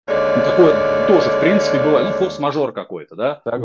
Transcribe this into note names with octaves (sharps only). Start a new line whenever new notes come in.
D#2 D3 G#3 C#5 D5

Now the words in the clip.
Ну, такое угу. тоже, в принципе, бывает. Ну, форс-мажор какой-то, да, Согласен.